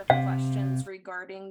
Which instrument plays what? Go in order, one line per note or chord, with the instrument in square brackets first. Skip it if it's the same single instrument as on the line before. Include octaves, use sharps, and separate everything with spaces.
[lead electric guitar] C3 [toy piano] F5